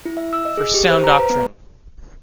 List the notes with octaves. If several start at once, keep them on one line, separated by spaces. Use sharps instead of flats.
E4
E5
E6
D#5
G#4
G4
C5
A#5
B4
B3